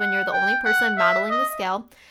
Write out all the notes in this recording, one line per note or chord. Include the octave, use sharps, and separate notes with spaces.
F#5
G5
F#5
E5
D#5